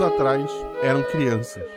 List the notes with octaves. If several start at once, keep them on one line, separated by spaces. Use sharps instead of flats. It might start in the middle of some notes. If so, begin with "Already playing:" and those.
Already playing: G#4
B4